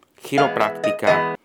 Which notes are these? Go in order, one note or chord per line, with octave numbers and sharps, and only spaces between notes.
E3 G#3 B3 F5
E5
D#5
E3 G#3 B3 D#5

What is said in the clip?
chiropraktika,